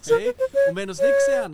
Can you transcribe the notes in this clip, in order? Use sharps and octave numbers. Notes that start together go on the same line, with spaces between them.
A#4
B4
C5
C#5
C#5